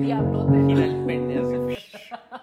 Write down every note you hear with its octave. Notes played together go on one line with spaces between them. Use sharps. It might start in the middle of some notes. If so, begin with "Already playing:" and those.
Already playing: C#3
F#1
C#3
F#4
B3
B3